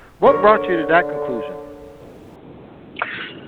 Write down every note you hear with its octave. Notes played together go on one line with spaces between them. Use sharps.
D3 A#4 C#5